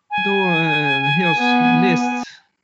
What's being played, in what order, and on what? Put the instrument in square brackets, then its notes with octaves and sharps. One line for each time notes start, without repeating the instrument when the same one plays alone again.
[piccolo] G#5
[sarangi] B3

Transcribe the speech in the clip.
Da eh, har vi lest